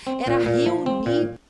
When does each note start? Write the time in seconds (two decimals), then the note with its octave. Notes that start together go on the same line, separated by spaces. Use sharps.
0.07 C4
0.27 A#2
0.46 A#2
0.66 F3
0.86 C4
1.06 A#2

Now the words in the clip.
era reunir